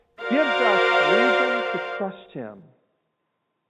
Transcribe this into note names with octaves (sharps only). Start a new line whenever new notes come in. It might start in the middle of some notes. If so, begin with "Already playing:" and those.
F#4 A#4 C5 D5 F5